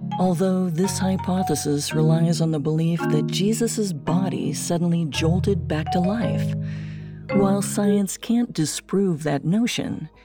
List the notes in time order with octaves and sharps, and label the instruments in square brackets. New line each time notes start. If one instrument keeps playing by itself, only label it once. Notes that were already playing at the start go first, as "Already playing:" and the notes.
Already playing: [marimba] C#3 F3 G#3
G#5
F#2 C#3 F#3 A#5
G#5
A#5
F#5
D#3 A#3 F4 A#5
D#3 A#3 C#4 F4 G#5
C3 F3 C4 A#5
F2 C3 D#3
F#5
D#5
G#2 D#3 G#3 C#5
C#3 G#3 C#4 C5
G#4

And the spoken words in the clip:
Although this hypothesis relies on the belief that Jesus' body suddenly jolted back to life. While science can't disprove that notion,